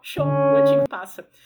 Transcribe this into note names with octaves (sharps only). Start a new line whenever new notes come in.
D3 C#4